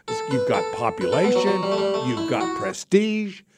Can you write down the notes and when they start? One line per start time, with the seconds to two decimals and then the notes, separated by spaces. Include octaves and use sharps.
0.08 A4
0.31 B4
0.54 A4
1.01 B4
1.12 A4
1.24 B3
1.36 F#3
1.47 F#3
1.63 G3
1.72 A3
1.78 G3
1.94 A3
2.17 E4
2.41 F#4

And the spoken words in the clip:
You've got population, you've got prestige,